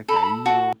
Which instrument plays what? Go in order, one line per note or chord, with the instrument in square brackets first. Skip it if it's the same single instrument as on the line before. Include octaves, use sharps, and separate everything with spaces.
[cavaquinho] A4 [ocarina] B5
[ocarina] A5
B5
[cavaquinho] F#4 [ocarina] A5